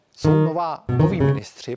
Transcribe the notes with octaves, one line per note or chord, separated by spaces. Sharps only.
D#3
B2
D#3
C#3
C#3